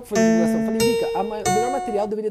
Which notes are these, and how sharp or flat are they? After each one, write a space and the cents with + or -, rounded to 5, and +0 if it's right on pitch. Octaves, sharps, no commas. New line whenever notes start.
A3 +25
A#4 -20
F#4 -25